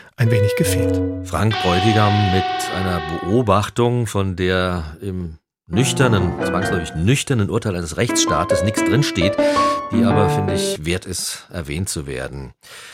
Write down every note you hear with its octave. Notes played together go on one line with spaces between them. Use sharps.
B4
F#2
F#4 G4
B2 F3
B1 C#3 F#4 A5
F1 F4
F#2 C4 E4 B4 D6 F#6
D#1 A#4 F5 G6 A#6
E4
C6
C#5
E4
D5
D4
C#6
A#2
D3
G3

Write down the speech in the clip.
ein wenig gefehlt. Frank Bräutigam mit einer Beobachtung, von der im nüchternen, zwangsläufig nüchternen Urteil eines Rechtsstaates nichts drinsteht, die aber, finde ich, wert ist, erwähnt zu werden.